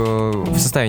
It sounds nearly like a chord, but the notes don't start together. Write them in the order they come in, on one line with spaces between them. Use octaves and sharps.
F#3 E3 B2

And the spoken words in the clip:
в составе